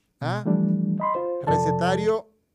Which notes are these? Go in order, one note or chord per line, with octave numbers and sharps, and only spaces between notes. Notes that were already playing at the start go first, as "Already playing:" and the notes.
B2
E3 F3 G3 A3 D4
D#5 B5 C6
F4 C5
F2 C3 F3 A4 D5 A5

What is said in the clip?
¿Ah? Recetario